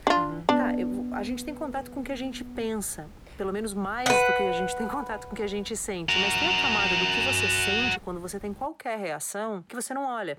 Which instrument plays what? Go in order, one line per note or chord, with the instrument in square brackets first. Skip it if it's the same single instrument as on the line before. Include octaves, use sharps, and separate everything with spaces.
[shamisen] D4 F4
[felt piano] B3 [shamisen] D4
[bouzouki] B4 F#5
[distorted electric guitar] F#4 A#4